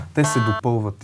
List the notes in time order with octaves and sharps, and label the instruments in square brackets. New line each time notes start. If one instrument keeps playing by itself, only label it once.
[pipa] A3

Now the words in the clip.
те се допълват.